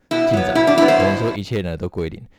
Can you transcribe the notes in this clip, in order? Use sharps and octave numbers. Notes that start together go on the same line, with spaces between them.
B2 E4
F#3 B3
B2 E4
D4
F#3 B3 E4
C5
B2